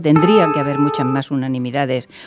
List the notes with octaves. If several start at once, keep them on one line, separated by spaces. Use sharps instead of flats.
G#4 A4